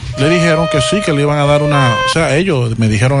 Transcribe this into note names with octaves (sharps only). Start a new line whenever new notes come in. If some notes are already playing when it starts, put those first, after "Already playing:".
D#5
D5
C5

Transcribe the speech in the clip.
le dijeron que sí, que le iban a dar una, o sea, ellos me dijeron